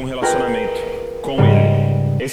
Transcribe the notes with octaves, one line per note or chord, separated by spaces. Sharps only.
F4 G#4 A#4 B4 G5 A#5
G#2 C#3 G3